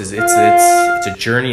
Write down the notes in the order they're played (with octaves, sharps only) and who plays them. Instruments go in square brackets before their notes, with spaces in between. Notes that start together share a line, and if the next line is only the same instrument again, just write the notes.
[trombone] F4 [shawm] F5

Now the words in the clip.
is it's it's it's a journey,